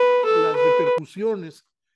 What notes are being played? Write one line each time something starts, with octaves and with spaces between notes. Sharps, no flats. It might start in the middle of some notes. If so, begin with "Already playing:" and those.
Already playing: B4
A4
B4